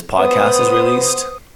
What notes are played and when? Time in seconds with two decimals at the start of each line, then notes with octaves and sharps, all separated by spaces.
0.19 B3 C5 D#6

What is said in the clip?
podcast is released,